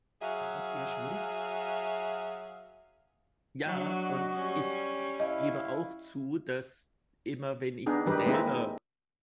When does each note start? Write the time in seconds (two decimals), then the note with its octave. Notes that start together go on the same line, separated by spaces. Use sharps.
0.22 F#3 G#4 E5 F5
3.64 F#3 D4 F#4 D#5
4.33 G3 C#4
5.20 E4 D#5 F5
7.86 B3 D4 D#4 G#4
8.06 D#3 G3 G4 A#4 B4
8.25 G#3 A#3 C4 D#4 E4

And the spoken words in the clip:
da wird es eher schwierig? Ja, und ich gebe auch zu, dass immer wenn ich selber